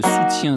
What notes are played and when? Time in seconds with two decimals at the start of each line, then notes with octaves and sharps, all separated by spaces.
0.03 F#3 A#3 D#4 F#4